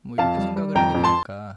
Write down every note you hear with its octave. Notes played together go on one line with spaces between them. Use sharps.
F2 F5 A5
G3
G3
F2 G5 A#5
F2
A5 C6